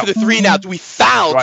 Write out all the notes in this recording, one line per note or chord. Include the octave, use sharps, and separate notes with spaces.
A3
G3